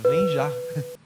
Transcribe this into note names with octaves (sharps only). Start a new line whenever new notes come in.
B4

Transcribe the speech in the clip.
Vem já,